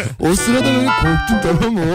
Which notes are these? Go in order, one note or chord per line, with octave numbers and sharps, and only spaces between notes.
E2 B2 D4
A#2 B4 D#5 F5 D#7
A4 A5 B5 F6
D3 G5 D6 A#6
C#2 G2 C5
F#4 B4